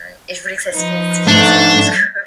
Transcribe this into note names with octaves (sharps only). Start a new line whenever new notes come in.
F3 D#4 B4
G#2 A3 D4